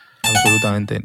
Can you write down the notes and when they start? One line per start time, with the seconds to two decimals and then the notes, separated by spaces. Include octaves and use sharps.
0.24 A5
0.35 F#5
0.46 A5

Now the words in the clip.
Absolutamente.